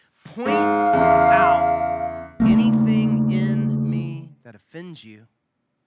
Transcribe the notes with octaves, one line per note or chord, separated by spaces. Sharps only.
G#2 F5
E2 C#3
C#3 A3 A#3